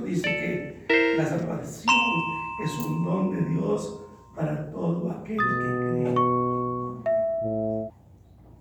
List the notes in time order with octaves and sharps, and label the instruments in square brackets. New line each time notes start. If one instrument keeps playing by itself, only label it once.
[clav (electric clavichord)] A4 D5
[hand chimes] E4 [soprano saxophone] A#4 [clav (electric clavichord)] C5 E5
[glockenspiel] A#5 C6 E7
[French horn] B2 [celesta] D#6 A6
[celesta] C#6
E5
[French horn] A2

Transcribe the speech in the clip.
dice que la salvación es un don de Dios para todo aquel que cree.